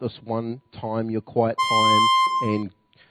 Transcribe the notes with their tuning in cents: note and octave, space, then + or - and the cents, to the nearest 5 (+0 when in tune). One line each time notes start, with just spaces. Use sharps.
C6 +5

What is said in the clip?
this one time, your quiet time, and